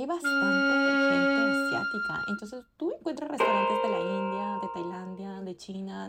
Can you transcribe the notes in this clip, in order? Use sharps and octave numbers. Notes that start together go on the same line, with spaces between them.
C#4 F6
A#4 C5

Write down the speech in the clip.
hay bastante gente asiática. Entonces tú encuentras restaurantes de la India, de Tailandia, de China,